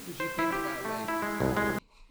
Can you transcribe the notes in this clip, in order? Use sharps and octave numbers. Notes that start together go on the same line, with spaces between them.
C5
E4
G4
A3
E4
G#3
C2
G#3